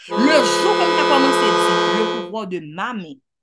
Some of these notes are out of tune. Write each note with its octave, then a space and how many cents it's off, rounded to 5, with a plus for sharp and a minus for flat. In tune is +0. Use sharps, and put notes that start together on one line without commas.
F3 +5 A3 -45 B4 +0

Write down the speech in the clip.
Le jour comme tu as commencé à dire, le pouvoir de ma main